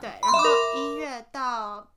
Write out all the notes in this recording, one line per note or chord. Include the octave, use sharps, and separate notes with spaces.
B5
C6
E5
D6
A#4